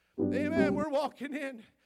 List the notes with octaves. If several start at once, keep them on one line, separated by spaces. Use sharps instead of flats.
G2 F#3 B3 D4 G4
C#2 B2 G3 C#4 G4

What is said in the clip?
Amen. We're walking in,